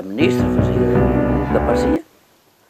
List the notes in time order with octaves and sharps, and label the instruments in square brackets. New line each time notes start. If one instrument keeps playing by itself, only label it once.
[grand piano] B2
B1
B1
B2
C2
D4
D3
D2
B3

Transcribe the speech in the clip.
ministra, fazia o que aparecia.